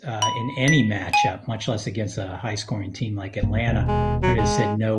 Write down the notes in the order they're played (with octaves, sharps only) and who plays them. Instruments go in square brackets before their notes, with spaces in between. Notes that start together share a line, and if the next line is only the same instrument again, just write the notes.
[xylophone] B5
B6
G#5
[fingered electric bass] A1 G2 A#3
D#1 D#2 B2
[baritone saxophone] G#3
F#3
G#3